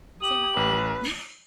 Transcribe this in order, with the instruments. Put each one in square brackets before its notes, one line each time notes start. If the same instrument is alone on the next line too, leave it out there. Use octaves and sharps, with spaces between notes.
[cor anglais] G4 [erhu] D#6 [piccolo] F#7
[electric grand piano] A1 [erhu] B4